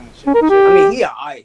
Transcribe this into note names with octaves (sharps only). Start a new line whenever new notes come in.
C#4
A#4
D#4
G4